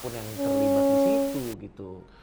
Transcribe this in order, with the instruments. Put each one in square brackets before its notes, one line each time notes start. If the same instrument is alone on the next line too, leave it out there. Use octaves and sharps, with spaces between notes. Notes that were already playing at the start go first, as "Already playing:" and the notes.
[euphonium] C#4